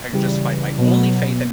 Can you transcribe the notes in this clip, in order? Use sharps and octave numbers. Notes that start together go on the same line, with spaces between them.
C#3 E3 G3
B2 F#3 B3